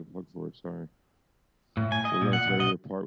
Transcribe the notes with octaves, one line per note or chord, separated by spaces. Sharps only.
A2
G#5
D#5
A#2
F#5
B1
D#5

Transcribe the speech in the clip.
a plug for it. Sorry. We're going to tear you apart